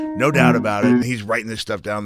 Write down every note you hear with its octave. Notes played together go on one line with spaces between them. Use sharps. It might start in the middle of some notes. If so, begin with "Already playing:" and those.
Already playing: D#4
E2
B2
B2